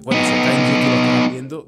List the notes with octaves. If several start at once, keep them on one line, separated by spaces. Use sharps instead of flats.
B3 D#4